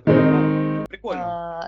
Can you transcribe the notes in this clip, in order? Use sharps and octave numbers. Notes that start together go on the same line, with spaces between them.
D#3 G#3 C4 D#4